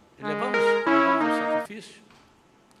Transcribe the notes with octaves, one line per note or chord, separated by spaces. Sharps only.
G#3
A#4
C#4 E4
A#3 D#4